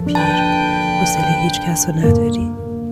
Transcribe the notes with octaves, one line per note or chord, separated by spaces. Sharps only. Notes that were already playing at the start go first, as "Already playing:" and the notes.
B4 G5 A5